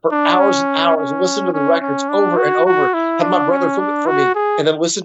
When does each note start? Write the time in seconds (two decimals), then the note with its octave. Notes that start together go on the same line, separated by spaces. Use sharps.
0.11 D4
0.40 C#4
0.97 C#4
1.53 C#4
1.81 C#4
2.09 D4
2.37 F#4
2.66 F#4
2.94 E4
3.22 D4
3.51 C#4
3.79 D4
4.07 F#4
4.35 G#4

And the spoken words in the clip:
for hours and hours listen to the records over and over. Have my brother flip it for me and then listen